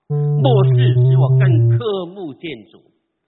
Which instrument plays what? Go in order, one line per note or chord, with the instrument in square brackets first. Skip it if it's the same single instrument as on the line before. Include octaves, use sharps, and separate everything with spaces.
[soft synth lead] D3
C3
B2
B2
C3
C3
A#2